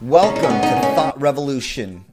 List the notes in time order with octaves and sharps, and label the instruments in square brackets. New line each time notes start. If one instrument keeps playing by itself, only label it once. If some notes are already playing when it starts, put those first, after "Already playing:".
[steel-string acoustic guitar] C#3 D#4
D#4
C#4
B3
D#4
C#3
C#4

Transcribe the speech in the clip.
Welcome to Thought Revolution.